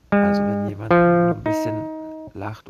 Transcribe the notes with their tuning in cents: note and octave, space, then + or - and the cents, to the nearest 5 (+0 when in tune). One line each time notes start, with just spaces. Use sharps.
G#3 -45
F3 -15
D#4 +20